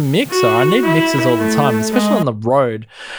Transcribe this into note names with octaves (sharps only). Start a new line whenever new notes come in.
F#4
E4
A3
G#3